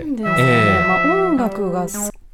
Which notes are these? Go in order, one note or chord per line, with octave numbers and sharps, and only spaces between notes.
E3 E5
F3
G3
G#3